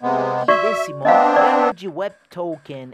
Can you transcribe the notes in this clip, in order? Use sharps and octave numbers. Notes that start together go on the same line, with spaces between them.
C3 G#3 B3
F#4 D5 E5 C#6
B3 C4 D4 D#5 F5
D5